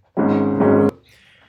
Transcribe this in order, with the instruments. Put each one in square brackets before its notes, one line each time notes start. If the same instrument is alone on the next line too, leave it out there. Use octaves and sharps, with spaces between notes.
[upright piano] G#1 G#2 G#3 C#4
G#1 G#2 G#3 C#4